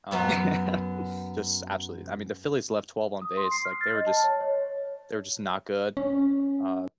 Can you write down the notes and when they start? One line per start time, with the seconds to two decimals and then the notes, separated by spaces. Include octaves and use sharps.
0.11 F#2 B3 F#5
3.22 D#6
3.37 C6
3.51 C7
3.65 F6
3.81 A6
3.95 D#5
4.07 A5
4.23 C#5
4.41 C#5
5.97 C#4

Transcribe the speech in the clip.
Um, just absolutely. I mean, the Phillies left twelve on base. Like they were just, they were just not good. Uh,